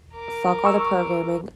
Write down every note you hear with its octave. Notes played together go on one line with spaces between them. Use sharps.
A#4 D6
C#6 E6